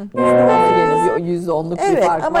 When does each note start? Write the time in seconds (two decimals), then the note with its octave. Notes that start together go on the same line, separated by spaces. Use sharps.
0.17 B2 C5
0.48 A4